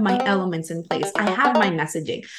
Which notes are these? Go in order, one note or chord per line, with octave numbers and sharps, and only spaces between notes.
B3
C4
C4
G3
E3
F#3
B3
D#4
C4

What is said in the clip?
my elements in place. I have my messaging.